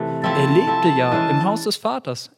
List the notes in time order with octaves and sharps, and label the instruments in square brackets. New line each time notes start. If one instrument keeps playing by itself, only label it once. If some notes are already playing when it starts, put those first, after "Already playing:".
Already playing: [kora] C3 E3 A3
[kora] F3 A3 C4 E4 [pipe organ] A5
[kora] F3 A3 C4 E4
E3 G#3 C#4 E4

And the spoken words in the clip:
Er lebte ja im Haus des Vaters.